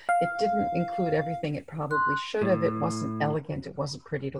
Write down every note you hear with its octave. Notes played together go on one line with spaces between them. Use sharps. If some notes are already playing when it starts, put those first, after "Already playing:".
F5
C6 F#6
A2